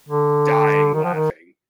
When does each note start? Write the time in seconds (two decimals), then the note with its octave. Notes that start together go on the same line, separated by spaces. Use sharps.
0.09 D3
0.94 D#3
1.04 F3
1.14 D#3